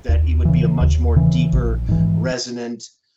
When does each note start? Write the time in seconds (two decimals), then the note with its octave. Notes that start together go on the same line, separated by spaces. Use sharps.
0.09 D#2
0.45 C#3 E3
0.81 D#2
1.16 C#3 E3
1.53 A#1
1.88 G#2 E3